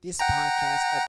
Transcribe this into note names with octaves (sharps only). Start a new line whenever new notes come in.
F#5 G5 A#5